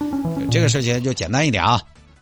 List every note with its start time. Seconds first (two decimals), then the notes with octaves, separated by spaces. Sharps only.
0.01 D4
0.13 C#4
0.25 E3
0.37 C#4
0.49 A#2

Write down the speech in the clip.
就这个事情就简单一点啊。